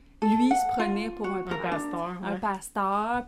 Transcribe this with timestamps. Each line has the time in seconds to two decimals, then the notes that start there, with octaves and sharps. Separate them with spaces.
0.22 A4
0.51 F#5
0.79 F4
1.24 F#4
1.51 A#4
1.72 D4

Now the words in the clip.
Lui, il se prenait pour un, pasteur, un pasteur.